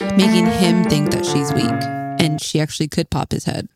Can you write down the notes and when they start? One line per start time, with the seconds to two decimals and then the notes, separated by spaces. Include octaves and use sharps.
0.01 G3
0.22 A3
0.43 A#3
0.64 A3
0.85 G3
1.06 F3
1.27 D3
1.48 C#3
1.60 A#2
1.69 C#3